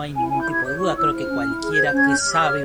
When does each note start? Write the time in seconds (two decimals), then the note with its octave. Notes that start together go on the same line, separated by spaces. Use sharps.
0.16 E4 G#5
0.29 E4 G#5
0.41 G6
0.49 G4 G#6
0.64 C#5 G6
0.80 E4 C#6
0.96 E4 E6
1.12 C5 F6
1.29 C#4
1.45 E4
1.60 G#4 F6
1.73 C5 G#6
1.84 G6
1.92 C#4 G#6
2.08 C#5 G6
2.20 G4 F6
2.33 E6
2.40 C#5 F6